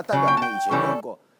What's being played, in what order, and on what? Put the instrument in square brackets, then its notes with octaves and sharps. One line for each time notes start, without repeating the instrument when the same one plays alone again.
[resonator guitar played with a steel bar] C#3 F#3
G5
A5
G5
C#3 E3 G3 C#4 A4